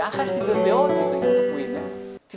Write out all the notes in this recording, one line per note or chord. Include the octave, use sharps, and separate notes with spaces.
F#2 G3
F#3
E3 G3
F#3 A3
F#2
E4
E3 D4
C#4
F#2 G3 B3
E3
F#2